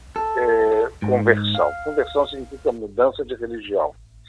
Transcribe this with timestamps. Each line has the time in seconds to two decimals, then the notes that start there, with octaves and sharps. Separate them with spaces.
0.16 A4
1.02 G#2
1.55 F5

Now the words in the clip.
é, conversão. Conversão significa mudança de religião,